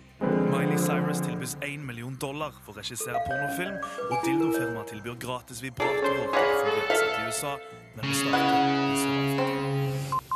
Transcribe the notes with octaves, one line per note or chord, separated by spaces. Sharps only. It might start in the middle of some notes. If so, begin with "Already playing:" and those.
D3 F3 G#3 C4 B4
A4
F5
C#5
C#4
D5
D6
B4
G#5
E4
A#4
C#5
G#4 A4 D5
C#4 C5 C6
G#4 B4 C#5 D5 F5 F#5 A#5
A4
E5 F5
C#3
B3 E4 F#5
C4